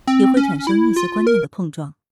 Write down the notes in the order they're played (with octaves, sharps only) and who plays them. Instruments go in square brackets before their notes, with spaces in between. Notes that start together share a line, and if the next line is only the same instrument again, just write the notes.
[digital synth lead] C4
C#4
E4
F4
A#4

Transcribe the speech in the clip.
也会产生一些观念的碰撞，